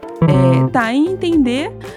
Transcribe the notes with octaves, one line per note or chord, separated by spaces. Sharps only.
E3
D3
C3